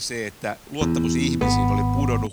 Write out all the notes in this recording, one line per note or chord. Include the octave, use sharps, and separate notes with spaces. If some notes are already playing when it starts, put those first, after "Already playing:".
E2
G#1 B3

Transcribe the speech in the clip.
se, että luottamus ihmisiin oli pudonnut